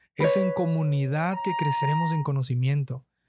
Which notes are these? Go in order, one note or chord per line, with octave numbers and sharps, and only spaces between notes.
B4 C#5
A#5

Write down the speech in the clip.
Es en comunidad que creceremos en conocimiento.